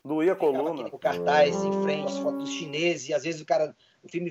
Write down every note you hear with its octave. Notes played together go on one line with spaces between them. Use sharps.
F2
G3
C#4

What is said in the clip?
Doía a coluna. Com cartaz em frente, as fotos dos chineses, e às vezes o cara, o filme